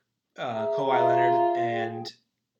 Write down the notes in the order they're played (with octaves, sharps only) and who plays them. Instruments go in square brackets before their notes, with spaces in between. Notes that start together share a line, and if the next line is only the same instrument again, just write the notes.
[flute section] G#4 E5 A#5
[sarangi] F4
[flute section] G#4 G5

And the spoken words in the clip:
Uh, Kawhi Leonard and